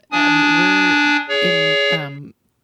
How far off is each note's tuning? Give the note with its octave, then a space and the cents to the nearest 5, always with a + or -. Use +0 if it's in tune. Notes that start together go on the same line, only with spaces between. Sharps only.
D4 +0 G#5 +20 D#6 +0
G#4 +0 C#5 +30